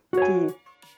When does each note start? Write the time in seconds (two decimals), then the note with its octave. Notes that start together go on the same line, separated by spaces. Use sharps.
0.13 F#4
0.17 C#5
0.22 G#5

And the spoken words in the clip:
que